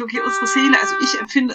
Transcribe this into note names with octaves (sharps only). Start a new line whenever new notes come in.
G4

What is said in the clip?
okay, unsere Seele, also ich empfinde